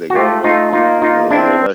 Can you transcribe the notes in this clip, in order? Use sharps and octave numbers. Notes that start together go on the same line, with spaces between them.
F#4
A3 F4 G4
A3 D#4 F4
A#3 D#4 F4
D#4 F4
C4 D4 E4